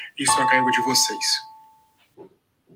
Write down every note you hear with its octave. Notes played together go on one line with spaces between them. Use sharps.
A5 C#6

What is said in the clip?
isso a cargo de vocês.